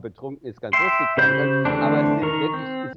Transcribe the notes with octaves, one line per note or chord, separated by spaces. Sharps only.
E5 G5 C6
C#3 G4 C5 B5 G6
D3 E3 A3 C4 D4
D#3 A#4 C#6
C4